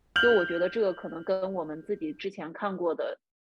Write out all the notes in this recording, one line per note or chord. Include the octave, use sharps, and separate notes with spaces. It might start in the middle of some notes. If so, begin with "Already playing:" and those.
F6 G6 F7 F#7